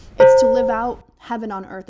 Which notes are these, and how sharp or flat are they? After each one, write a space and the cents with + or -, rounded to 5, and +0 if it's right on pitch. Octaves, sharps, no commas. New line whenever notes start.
C5 +10 A#5 -30